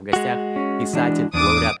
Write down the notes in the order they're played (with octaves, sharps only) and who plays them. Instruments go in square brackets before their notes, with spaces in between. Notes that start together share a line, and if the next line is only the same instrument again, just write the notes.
[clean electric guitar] G#3 F#4
[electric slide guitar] C#4
E3 D4
[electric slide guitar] E2 D4 [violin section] D6 D#6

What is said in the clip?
в гостях писатель, лауреат